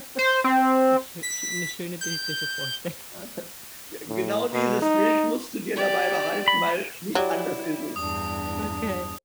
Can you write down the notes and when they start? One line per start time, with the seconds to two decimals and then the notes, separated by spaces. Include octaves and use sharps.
0.19 C5
0.44 C4
1.23 B6
2.01 G6
4.09 A2
4.53 B2
4.82 D#4
5.76 G4 D5
6.48 B5
7.15 F#3 E4 G4 D5
7.96 E2 G2 D4 D#6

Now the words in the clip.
Eine schöne bildliche Vorstellung. Genau dieses Bild musst du dir dabei behalten, weil nicht anders ist es. Okay,